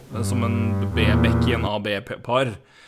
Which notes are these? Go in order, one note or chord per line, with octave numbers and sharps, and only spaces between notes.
G2
E2 A#2